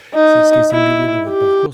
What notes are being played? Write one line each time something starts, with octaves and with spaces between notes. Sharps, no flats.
D#4
E4
G4